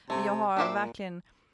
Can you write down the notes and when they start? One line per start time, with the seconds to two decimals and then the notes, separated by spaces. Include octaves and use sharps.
0.10 C3 A3
0.57 A#2 D4 G4 C5 E5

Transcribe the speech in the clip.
Men jag har verkligen,